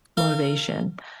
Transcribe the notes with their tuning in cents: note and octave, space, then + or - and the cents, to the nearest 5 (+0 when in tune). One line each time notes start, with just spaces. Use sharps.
A#4 -40 F5 -20